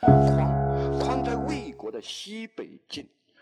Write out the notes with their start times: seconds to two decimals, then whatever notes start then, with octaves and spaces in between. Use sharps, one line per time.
0.03 C#2 E5 F#5